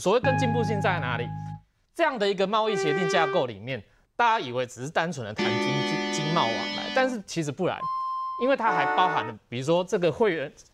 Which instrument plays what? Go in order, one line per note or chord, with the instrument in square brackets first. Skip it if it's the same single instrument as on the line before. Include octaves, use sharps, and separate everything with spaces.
[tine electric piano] G#1 G#5
[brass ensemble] G4
[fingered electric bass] G#3 [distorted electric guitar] B3 [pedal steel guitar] D4 [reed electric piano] F4 F#4
[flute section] C6
[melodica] D4 F#4 F#5 [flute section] D#4 A4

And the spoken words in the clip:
所谓更进步性在哪里？这样的一个贸易协定架构里面。大家以为只是单纯的谈经济经贸往来，但是其实不然，因为它还包含了，比如说这个会员